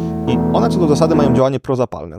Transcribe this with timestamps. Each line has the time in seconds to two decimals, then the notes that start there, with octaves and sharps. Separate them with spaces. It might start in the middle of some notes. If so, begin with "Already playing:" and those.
Already playing: E1 E2 E3 A3
0.27 E1 E2 E3 A3
1.13 E1 E2 E3 A3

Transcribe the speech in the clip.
i one co do zasady mają działanie prozapalne.